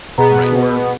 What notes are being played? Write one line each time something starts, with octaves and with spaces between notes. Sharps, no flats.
B2 B3 G#4 A#5